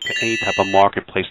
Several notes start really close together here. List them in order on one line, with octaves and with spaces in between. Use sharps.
G7 B6 F7 A6 E7